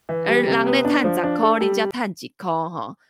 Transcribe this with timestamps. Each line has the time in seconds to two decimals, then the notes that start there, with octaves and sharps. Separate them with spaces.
0.09 E3
0.28 G3
0.47 C3
0.67 B3
0.85 D4
1.04 F3
1.24 D4
1.43 A4
1.61 G3